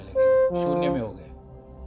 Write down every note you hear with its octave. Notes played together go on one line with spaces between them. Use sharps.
C5
F3